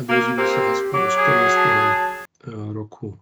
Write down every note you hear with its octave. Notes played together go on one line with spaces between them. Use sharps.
A#3
A#3 C4 G4
F#3 D6
G#4
A5